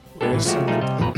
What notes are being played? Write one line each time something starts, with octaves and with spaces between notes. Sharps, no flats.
G#3 B3 D4 G4 A4
A1 E3
F3 G#3 A3 F#4 G4
F3 G3 A3 D#4 G#4
C3 G3 D#5
A1 F2 B2 B4 A#5